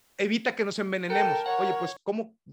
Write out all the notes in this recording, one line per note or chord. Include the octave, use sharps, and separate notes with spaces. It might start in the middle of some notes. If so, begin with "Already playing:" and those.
A4 A#4 G5 A5
C#5 F#5